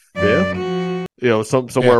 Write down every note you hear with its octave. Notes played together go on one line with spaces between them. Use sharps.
F#2 D5
F3 F#4